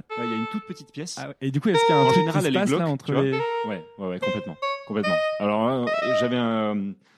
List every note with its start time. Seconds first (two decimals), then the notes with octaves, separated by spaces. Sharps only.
0.11 A4
1.74 A#4
3.33 A4
3.39 A#4
4.22 C5
4.62 C#5
5.04 D#5
5.87 D#5
5.94 E5
6.02 D#5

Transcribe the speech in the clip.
Ouais. Il y a une toute petite pièce. Ah ouais. Et du coup, est-ce qu'il y a un En truc général, qui se elle est passe là entre les. Ouais, ouais, ouais, complètement, complètement. Alors euh, j'avais un,